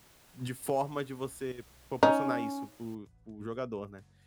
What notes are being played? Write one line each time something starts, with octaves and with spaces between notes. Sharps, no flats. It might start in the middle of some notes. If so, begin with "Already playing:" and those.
C#4 D#4